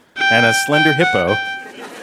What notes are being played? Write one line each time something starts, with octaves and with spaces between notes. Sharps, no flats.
G5
G5
F#5
G5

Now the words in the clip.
and a slender hippo